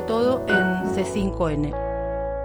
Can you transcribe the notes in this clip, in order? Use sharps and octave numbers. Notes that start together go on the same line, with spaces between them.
A2
F#3 F#5 F#6
F#2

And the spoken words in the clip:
todo en C5N.